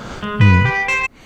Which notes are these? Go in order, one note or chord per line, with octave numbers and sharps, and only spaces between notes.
G#3
B4
G4
C5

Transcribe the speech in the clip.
嗯，